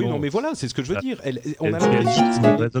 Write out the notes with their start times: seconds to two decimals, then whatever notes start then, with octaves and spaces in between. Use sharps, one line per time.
1.79 C3 G#3 F#4 A#4
2.04 F#4 F5
2.17 A#3 E4 F4 D5 G5
2.43 G#3 D4 G#4 C#5 E5